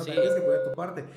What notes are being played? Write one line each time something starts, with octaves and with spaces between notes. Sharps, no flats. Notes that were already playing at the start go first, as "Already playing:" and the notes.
C5